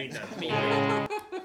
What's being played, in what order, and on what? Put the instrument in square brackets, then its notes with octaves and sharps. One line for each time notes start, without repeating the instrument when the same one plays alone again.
[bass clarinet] A2 [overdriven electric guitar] C#3 [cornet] G#3